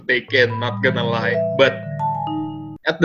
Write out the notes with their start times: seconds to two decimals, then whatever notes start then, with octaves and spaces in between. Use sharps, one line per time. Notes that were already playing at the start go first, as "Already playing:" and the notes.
0.28 A2
0.50 B5
0.67 G3
0.86 E3
0.99 C3
1.20 B4
1.34 E5
1.61 A#6
1.83 D3
1.99 A5
2.15 G#5
2.27 D#4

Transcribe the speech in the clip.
take in, not gonna lie. But at